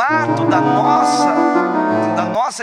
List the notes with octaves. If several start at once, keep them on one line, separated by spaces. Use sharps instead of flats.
A#2 D#4
C#3 D#4
E4
C#3 D4
D#4
B3
B3
D4
D4
B3 E4
F#3 F4
A3 D#4
A2
F3